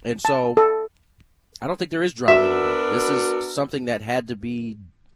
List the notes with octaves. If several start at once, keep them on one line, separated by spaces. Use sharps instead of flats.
A5
A4
B3 D4 F#4 A#4 E5 E6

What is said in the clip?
and so I don't think there is drama anymore. This is something that had to be,